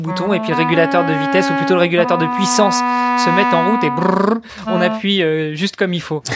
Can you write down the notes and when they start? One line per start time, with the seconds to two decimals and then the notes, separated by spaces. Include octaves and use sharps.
0.07 F#3
0.29 A3
0.51 B3
0.73 C#4
1.98 A3
2.04 B3
4.66 A3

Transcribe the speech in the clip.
bouton et puis le régulateur de vitesse ou plutôt le régulateur de puissance se mette en route et brrr, on appuie euh, juste comme il faut.